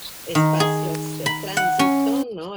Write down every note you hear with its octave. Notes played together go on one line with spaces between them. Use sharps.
D#3
G#4
B5
F#5
C#4